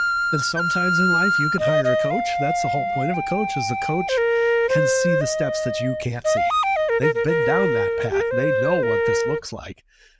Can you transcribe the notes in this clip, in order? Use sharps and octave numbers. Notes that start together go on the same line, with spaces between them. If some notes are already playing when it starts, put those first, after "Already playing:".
Already playing: F6
G6
F6
D#5
D#5
F5
G5
C5
A#4
C5
D#5
D#5
F5
D#6
G5
D#5
A#4
A#4
A#4
A#4
G4
A#4
C5
A#4